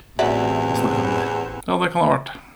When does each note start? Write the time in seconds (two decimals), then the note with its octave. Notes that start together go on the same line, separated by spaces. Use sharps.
0.19 A1 E2 F#3 C4 D5 E5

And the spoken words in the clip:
og snakka om det. Ja, det kan ha vært.